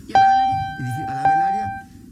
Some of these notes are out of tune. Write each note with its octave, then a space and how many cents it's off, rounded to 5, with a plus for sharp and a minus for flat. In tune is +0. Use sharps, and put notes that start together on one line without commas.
G5 -15
G5 -5